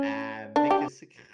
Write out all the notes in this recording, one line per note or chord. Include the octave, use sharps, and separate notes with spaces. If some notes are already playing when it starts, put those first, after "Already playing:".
Already playing: C#4
D4
G4